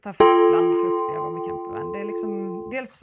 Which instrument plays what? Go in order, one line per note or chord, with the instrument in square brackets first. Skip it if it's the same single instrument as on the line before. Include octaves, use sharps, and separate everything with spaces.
[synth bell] F4 A4 G5 C6